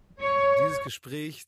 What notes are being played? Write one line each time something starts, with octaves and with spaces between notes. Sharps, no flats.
C#5